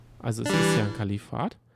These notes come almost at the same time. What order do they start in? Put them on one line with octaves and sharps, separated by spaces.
D4 G3 E3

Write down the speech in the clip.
also es ist ja ein Kalifat,